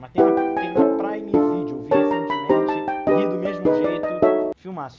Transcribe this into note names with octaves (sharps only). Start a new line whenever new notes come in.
E4 G4 B4 F#5
G5
G#5
C#4 E4 A4 C5
D4 F4 A4
D4 G4 A#4 C#5 A5
A#5
B5
D#4 G4 C5 A#5
A5
G5
D4 G4 B4 D#5
D5
D#4 G#4 B4
D5
D#5
D#4 F#4 A4 C#5 E5